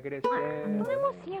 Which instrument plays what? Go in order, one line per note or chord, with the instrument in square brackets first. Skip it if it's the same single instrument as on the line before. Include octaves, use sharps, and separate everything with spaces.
[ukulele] B4
[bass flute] G#3
C#5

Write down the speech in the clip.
crescendo... Ah, toda mocinha